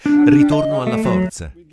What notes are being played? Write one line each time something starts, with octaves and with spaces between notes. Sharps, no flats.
D4
D#5
A3
F#3